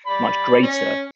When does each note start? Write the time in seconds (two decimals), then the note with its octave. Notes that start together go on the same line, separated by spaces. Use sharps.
0.06 D5 B5
0.62 C#4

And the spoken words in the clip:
much greater